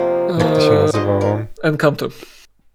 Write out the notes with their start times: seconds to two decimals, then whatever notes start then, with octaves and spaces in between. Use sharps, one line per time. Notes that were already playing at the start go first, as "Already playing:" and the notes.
Already playing: F2 C3 F3 A#3
0.39 F2 C3 F3 A#3
0.94 F2 D3 G#3 C5 D#5
1.21 A#4 D5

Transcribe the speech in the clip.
jak to się e, nazywało? Encanto.